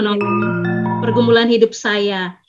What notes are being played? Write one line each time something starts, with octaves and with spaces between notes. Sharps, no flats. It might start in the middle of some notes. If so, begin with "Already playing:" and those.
A#2 F4
F3
A3
A#2
A#2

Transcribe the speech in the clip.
menolong pergumulan hidup saya